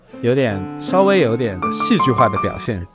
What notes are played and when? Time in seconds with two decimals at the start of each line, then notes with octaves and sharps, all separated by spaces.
0.13 C4
0.50 D3
0.88 C4
1.25 D3
1.62 A3 D6
1.80 D6
1.99 F#3 C6
2.18 C6
2.36 F#3 D6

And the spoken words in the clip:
有点稍微有点戏剧化的表现。